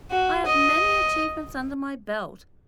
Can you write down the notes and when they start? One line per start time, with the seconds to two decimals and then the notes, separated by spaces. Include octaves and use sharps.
0.11 F#4
0.46 D#5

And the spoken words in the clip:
I have many achievements under my belt,